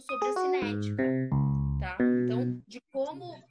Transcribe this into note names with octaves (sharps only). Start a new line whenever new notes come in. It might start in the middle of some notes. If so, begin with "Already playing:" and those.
D#6
G#4
F#4
G#2
C3
C#2
B2